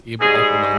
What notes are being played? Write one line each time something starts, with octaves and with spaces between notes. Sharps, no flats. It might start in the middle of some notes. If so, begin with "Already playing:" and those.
G#2 G3 G#4